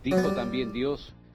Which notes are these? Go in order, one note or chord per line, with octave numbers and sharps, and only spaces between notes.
F#3
B3
G3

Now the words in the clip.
Dijo también Dios,